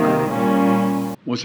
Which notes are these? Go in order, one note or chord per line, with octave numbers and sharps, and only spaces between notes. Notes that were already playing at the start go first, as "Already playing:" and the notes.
Already playing: C3 D#3 A#3
A#2 G3 C#4